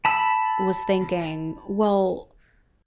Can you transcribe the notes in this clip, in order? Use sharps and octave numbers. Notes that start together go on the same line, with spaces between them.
A5 B5 E6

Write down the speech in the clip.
was thinking, well,